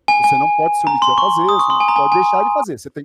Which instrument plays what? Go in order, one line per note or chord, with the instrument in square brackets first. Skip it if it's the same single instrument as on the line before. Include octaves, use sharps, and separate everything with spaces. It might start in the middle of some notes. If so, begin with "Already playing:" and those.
[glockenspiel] G#5
G#5
A#5
C6
C#6
D#6
C#6
C6
G#5
A#5
G#5
G#5